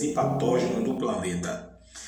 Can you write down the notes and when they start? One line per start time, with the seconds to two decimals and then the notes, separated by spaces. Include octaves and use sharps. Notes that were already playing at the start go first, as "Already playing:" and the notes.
0.21 C#3
0.43 F3 C4 F4
0.65 G3